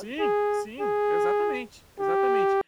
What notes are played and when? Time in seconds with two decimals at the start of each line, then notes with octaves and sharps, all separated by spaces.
0.20 G#4
0.80 G#4
2.00 G4